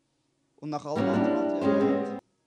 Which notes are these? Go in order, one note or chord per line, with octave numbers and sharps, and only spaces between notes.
G3 A#3 B3 C#4 F#4
D4 E4 G4
G#3 C#4 G4 C5
B3 C4